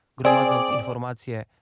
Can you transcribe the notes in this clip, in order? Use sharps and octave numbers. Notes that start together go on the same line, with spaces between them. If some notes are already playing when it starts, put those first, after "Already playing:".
C4 G#4 D5